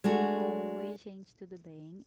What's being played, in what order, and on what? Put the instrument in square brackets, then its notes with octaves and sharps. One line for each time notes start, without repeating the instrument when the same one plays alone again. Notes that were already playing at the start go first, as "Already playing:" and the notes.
[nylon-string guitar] G#3 A3 D4 F#4